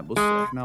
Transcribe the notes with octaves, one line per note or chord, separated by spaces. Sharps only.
G#3